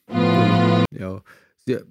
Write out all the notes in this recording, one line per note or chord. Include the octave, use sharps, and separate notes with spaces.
A2 F3 B3 F4